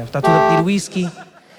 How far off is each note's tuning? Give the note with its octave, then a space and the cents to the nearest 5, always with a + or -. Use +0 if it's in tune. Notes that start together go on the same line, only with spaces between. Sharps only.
A3 -15 G4 +0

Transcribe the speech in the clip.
é? Está tudo a pedir whisky